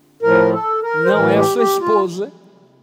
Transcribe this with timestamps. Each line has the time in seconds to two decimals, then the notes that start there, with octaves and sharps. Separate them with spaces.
0.22 A2 F3 A#4
0.53 A4
0.83 A#4
1.05 C5
1.12 A2 E3 A#4
1.36 G4
1.57 G4
1.80 F4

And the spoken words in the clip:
não é a sua esposa,